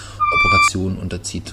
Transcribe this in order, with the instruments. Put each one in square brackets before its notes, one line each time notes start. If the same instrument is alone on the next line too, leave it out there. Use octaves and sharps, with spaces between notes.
[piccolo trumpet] D6